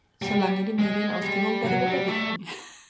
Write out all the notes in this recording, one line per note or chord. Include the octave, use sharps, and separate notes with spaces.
G3
G#3
G3
F#3
G3
A3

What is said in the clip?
Solange die Medien ausgewogen darüber berichten.